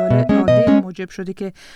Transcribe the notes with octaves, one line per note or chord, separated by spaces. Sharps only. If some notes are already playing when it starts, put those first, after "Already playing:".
Already playing: E5
B2
G#3 C#4
B2 D#5
G#3 C#4